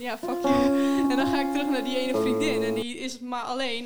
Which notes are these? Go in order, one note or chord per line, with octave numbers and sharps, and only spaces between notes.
F4
C#4
F4
A2